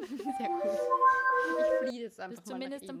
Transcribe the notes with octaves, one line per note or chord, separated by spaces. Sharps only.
G5
F4
D5
B4
C6
G6
B4
E4
D#5
C5